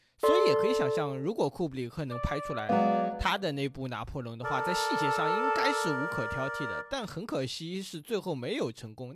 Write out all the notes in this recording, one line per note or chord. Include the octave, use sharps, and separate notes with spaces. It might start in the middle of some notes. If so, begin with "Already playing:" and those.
A4 D5 C6
D5
F#3 G#3 B3 D5 F5
A4 A#4 D5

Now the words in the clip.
所以也可以想象，如果库布里克能拍出来他的那部拿破仑的话，在细节上应该是无可挑剔的。但很可惜是最后没有成功。